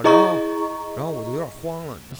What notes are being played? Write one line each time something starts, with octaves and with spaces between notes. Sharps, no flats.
E4 G#4 D#5 A#5 C#6